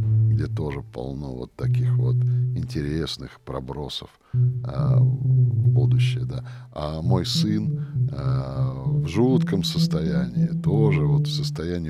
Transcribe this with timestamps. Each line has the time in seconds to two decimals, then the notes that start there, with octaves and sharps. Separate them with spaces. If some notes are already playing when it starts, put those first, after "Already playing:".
Already playing: A2
1.63 B2
4.34 B2
4.79 D3
4.86 C3
4.94 B2
5.02 C3
5.24 C3
5.37 B2
5.49 A2
5.62 B2
7.05 B2
7.35 E3
7.65 D3
7.95 B2
8.26 C3
8.56 C3
8.86 D3
9.31 E3
9.77 E3
10.06 F3
10.37 E3
10.66 D3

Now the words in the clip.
где тоже полно вот таких вот интересных пробросов а, в будущее, да. А мой сын а, в жутком состоянии, тоже вот в состоянии